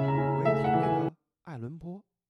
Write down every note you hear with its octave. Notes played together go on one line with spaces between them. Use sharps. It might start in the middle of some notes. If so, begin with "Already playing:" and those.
Already playing: C#3 E5
A#5
C#4
A3 E5
F#5
E3
G#5